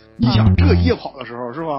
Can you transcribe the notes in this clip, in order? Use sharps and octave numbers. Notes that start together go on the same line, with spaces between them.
B2
A2
F#2
F2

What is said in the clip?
你想这夜跑的时候是吧？